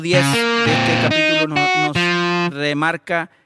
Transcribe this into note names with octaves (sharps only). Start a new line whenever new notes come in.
C#3
A#3
A#2 C4
D#4
F#4
F3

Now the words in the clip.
10 de este capítulo nos, remarca